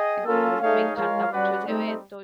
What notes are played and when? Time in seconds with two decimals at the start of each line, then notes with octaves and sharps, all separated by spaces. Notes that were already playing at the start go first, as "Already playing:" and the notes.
Already playing: G#4 D#5 G5
0.25 A#3 C#4 F4 A4
0.60 A3 D#4 G#4 C#5 F5
0.96 G#3 F4 A#4 C#5 F5
1.32 G3 C#4 F#4 B4 D5 F#5
1.67 G3 A3 C4 D#4